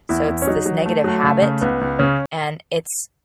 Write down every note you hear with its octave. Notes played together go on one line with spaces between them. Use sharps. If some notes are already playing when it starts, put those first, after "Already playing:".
E2 E4
E2
C#4
F#3 D#4
F#3
A3
F#3 A3
C#3 A3
C#3
C#2 B3
C#2
C#3 C#4